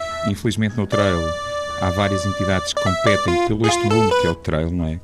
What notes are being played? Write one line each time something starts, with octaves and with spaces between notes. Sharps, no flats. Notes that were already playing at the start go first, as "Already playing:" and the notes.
Already playing: E5
D5
D5
E5
D5
F4
G#4
F4
A4
B4